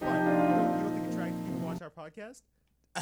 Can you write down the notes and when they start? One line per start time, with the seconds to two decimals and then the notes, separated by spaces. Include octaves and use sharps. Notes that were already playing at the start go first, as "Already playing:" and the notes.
0.01 C3 F3 D#4 G4
0.26 D4 F4
0.39 F4
0.50 A#2 F3 C4 D#4
0.99 A#2 F3
1.47 C3 F3